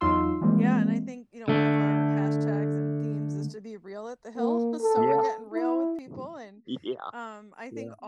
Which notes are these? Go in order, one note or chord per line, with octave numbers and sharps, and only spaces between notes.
E2 F#3 D#4 F4 C6 E6
E3 F3 G3 G#3 A#3 C4
D3 A3
A#3
A4
E4